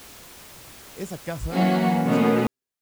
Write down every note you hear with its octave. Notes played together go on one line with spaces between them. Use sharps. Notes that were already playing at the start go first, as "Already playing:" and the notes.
E3 F#3 A#3 C#4 F#4
B2 A3 B3 C#4 A#4